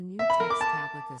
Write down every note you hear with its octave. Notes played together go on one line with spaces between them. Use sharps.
E5
B5
A#4
D6
A5